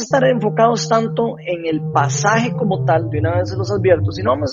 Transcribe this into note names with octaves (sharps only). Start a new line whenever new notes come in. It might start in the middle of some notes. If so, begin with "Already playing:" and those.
D#3
D#3
C3
D3
F3
D#3
C3
A#2
G2
G#2
A#2
G#2
G2
G#2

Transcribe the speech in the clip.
a estar enfocados tanto en el pasaje como tal, de una vez se los advierto, sino vamos